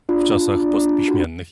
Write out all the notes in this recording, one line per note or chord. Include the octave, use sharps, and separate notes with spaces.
D4 F4
F4
F#4